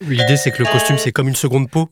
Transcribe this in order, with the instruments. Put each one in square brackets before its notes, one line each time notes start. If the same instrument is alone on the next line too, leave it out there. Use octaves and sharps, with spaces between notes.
[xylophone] C5 D5 F#5 [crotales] A#6
[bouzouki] G#3 A3 [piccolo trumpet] G#5 [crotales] F7 F#7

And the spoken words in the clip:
L'idée, c'est que le costume, c'est comme une seconde peau.